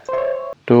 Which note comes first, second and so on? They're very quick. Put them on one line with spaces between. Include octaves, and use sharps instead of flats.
C5 E5 C#5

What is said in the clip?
Då...